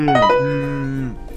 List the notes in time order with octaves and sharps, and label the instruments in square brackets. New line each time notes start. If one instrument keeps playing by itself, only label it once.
[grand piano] F#5
D#5
B5
B4